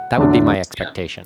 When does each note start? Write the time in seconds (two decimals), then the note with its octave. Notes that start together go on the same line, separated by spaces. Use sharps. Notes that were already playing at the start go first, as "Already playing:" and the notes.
Already playing: F#5
0.18 E2 D3 F#3 A3 D4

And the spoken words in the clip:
That would be my expectation.